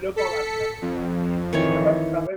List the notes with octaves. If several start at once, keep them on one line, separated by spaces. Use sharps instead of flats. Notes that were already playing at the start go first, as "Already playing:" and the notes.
A4 B6 C#7
F2
D#3 E3 C#5